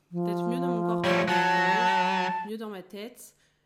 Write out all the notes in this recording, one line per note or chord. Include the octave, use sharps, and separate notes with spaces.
F3
G3 A3 C#5
F#3 A5